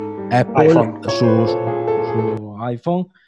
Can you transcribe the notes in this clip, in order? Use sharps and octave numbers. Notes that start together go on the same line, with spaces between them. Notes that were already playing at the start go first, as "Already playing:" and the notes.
Already playing: G#2 A4
G3
A#3
G#2
A#2 C#5
C5
B4
A#2
A4
A#2 G#4
A4
A#2
G#4
A4